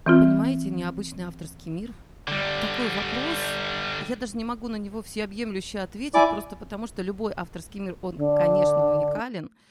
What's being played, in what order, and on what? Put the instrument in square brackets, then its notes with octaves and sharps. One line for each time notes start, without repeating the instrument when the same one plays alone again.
[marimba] E3 C4 F4
[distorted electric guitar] D3 G3
[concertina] E4 D5 D6 [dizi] G#5
[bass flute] D3